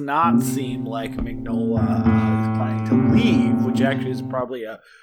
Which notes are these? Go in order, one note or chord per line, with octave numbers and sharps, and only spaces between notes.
A#2
C3
A#2
A2
A2
C3
A#2
A2
A#2
A#2
C3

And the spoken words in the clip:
not seem like Mignola uh, is planning to leave, which actually is probably a,